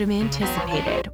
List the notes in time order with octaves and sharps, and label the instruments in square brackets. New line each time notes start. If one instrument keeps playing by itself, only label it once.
[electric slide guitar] C#3
[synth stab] E2 F#3 B6 [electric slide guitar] B4 G5
[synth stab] F3 C#5
[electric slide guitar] C#4 A5
[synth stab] D#4 C5 [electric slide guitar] F4 G#4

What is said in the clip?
have anticipated